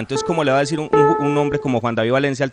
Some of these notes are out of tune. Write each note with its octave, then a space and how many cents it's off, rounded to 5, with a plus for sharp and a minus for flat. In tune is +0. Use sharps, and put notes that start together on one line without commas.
A4 -5
A4 -25